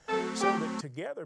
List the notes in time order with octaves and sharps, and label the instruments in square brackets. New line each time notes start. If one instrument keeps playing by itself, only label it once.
[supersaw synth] F#3 A3 C4 [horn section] A4
[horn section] G4